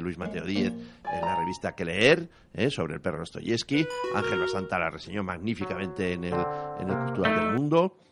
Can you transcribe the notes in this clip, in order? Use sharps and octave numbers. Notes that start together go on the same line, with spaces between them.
F#2 G#3
A#2 F3
D5 G#5
A#5
B4
B5
F#4
A#4
F#3
D3 C4
C3 A#3
A3 D#4 E5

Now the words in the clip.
Luis Mateo Díez en la revista Que Leer eh, sobre el perro Dostoyevsky. Ángel Basanta la reseñó magníficamente en el, en el Cultural del Mundo.